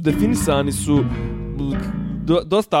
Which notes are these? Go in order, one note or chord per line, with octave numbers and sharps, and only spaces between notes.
E1 G2 F3 D4
C#2 G2
B2 A#3
G#1 A#2 D#3
A1 G3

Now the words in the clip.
definisani su do, dosta